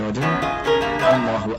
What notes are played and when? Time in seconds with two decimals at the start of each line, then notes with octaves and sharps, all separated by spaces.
0.21 F#2 B2 F3 F#3 B3 C#4
0.42 F4 G#4 D#5
0.64 B2 C#4 G#4 A#4
0.81 G3 A#3 D4 G#4
0.99 G#3 B3 C4 B4 C5 E5
1.11 F#2 G#5 A#5